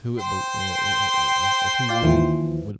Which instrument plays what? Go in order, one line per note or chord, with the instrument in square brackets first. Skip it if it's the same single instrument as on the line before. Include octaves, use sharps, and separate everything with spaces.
[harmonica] C5 G5 C6
[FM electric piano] F4 D5
D#2 E3 F3